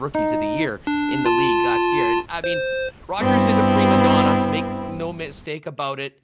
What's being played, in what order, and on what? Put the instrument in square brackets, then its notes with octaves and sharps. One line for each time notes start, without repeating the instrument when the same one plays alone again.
[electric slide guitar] D#4
[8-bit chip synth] D4
F4 A5
C5
[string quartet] G2 B3 C4 E4